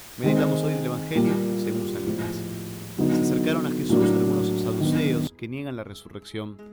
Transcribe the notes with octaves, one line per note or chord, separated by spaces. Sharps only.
D#3 G#3 C4
A#2 G3 A#3
A2 F3 G#3
D3 F#3 B3 D#4
A2 F#3 A#3 D4
D#3 F#3 B3 D4